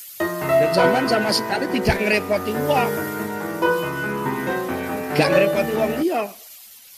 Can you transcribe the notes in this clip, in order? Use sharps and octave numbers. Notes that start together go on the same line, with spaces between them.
F3 D#5
C#2
E5
C#2
B4
C3
A2
A2
F#3
F#3
G3
F#2
F#2
D3
G#3 A#4
G#2
G#2
E3
F3 B4
C#2
G#3
C3
F#3 C5
F2
F2
D3
C#5
E3 D5
D#2
D#2